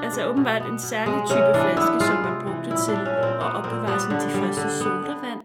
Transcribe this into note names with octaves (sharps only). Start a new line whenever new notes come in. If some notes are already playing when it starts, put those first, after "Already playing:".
Already playing: B2 D4
G#3
B2
B3
B2
G#3
C3 C#4
E3 D4
B3 E4
G#3 F4
C3
E3
A#2 E4
D4
G3
C#4
A#2
C4
A#3 B3
A#2 C4
G3 B3
D3
G3
D3
B3
D3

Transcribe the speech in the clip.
altså åbenbart en særlig type flaske, som man brugte til at opbevare sådan de første sodavand,